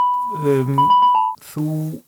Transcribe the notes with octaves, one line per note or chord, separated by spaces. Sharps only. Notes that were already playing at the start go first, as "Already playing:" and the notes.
Already playing: B5
B5
B5
B5
A5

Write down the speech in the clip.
um, þú